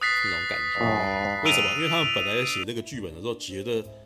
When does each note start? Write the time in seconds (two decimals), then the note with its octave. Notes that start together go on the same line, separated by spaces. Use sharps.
0.01 D#6 F#6 A6 B6 C7
1.45 E6 D7 D#7 F7